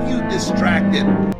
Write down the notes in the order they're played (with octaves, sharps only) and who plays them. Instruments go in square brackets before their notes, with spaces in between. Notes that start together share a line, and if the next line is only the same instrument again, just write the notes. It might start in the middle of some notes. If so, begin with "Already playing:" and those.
Already playing: [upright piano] A2 E3 B3 D#4
[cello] A3
[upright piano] A2 E3 B3 D#4 [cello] G3
[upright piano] A1 G2 D#3 F#3 A3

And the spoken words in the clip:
you distracted.